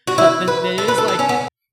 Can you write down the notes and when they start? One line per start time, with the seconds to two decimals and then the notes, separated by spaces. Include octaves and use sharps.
0.07 F#4
0.18 E4
0.48 B4
0.78 A4
0.88 B4
0.98 A4
1.08 A4
1.19 C#4
1.29 B3